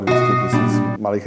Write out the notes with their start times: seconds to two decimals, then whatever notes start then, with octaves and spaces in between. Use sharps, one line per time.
0.07 B2 F#4 D#5 D#6 C7
0.52 A#2 G3 D4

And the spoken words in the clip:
200 tisíc malých